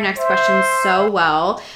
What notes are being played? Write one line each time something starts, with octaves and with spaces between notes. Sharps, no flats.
C5 E5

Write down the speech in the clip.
next question so well